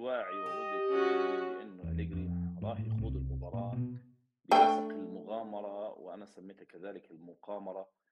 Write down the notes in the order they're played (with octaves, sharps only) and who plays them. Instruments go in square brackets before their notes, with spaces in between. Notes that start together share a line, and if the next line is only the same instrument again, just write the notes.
[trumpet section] D#5
[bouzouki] G4
[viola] C#4 F#4
[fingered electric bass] E2
F2
G#2
A2
C2
A#2
B2
[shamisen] A3 D4 G5